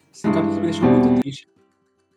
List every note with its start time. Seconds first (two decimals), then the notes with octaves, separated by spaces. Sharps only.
0.24 G2 E3 G#3
0.82 E2 B2 G3 C4